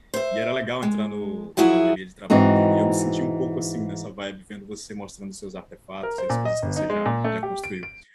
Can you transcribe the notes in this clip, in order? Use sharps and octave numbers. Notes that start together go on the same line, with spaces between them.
C5 E5
G#3
F3 F#3 E4 F#4 G#4 E5
G#2 E3 C4 D#4 F#4
A#4
C5
A#2
D#5
G1
D#4
G#3
A#2
A3
G4
D7
D7